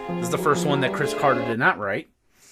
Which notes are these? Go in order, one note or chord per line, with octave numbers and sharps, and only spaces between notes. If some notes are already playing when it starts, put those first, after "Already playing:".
Already playing: C4 F4 G#4
F3
F#3 B3 E4 G#4
F3
F#3
G3
A3 D4 F4 G#4 C5 E5
C#4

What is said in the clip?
This is the first one that Chris Carter did not write.